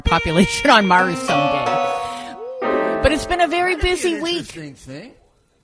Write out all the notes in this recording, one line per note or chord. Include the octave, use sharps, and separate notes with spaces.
A#4
C4
C#4 D4 F5 C#6
B3 A#4 C#5 F5 A#5
A3 C4 C#4 D#4 G4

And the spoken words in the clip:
population on Mars someday. But it's been a very busy week. thing.